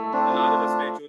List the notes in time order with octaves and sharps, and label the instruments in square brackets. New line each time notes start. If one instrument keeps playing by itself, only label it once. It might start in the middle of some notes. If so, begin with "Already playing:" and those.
Already playing: [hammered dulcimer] A3 E4
[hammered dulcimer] C4 [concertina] D4
[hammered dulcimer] F4